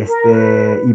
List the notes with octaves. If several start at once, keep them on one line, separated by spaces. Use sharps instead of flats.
A#4
B4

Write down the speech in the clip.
este, y